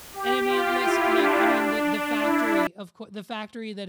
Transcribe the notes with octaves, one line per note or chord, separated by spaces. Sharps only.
G4
F4
E4
D4
D4
E4